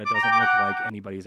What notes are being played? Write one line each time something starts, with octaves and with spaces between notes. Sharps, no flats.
D6
A#5
G5
D6
F#5